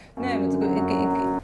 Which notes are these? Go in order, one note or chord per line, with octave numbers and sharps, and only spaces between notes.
F#2
F#2
D3
F#3
F#2
F#3
F#3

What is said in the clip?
nee want ik, ik, ik,